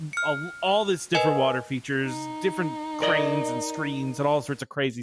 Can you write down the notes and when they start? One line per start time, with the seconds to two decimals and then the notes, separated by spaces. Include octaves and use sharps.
0.13 F6 C#7
1.14 A#4 B4 D#5 G#5
2.04 D#4
3.02 A#4 D5 D#5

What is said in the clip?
all, all this different water features, different cranes and screens and all sorts of crazy